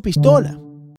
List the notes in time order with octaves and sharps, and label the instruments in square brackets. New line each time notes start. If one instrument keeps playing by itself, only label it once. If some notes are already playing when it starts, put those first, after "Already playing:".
[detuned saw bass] D3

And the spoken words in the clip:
pistola.